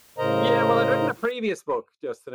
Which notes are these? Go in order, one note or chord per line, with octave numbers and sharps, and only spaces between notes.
A2 C#3 A#4 C5 D#5 A#5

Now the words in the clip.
Yeah, well, I'd written a previous book, Justin.